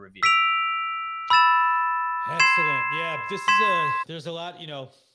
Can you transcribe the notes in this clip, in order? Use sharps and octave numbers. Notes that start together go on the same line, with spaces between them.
E6 B6 D7 F7
B5 E6 A6 E7
C6 G#6 C7 E7
C6 G#6 B6 E7